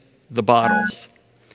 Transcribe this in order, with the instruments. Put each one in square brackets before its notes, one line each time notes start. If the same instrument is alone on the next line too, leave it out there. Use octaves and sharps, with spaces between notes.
[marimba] G3 A3 [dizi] G#5 [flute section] F#6 G#6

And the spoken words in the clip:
the bottles.